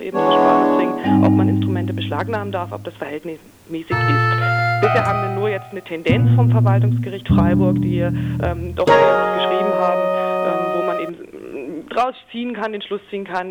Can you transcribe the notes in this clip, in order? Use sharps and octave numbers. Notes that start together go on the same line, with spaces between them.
E3 G#3 B3 D4 C#5
G#2 G3 C4 D#4 G#5
A#2 A4
F5
D#5 E5 F#5 G5
A#2 B3
E2 B2 G3 D4
F#3 G#4 A#4 C#5 D#5 A#5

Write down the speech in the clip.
eben zur Sprache bringen, ob man Instrumente beschlagnahmen darf, ob das verhältnismäßig ist. Bisher haben wir nur jetzt eine Tendenz vom Verwaltungsgericht Freiburg, die ähm, doch jetzt geschrieben haben, ähm, wo man eben äh, draus ziehen kann, den Schluss ziehen kann.